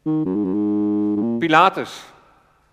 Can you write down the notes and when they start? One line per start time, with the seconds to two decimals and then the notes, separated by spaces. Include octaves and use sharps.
0.06 D#3
0.26 F#2
0.35 G#2
0.45 F#2
0.54 G#2
1.16 G#2
1.22 A#2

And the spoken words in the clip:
Pilatus,